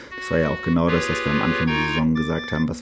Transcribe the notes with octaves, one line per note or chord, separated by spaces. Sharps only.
F#4
F4 G4 G#4 B4 C#5
D#4 F4 G5 A#5 C#6 G#6
D6 A6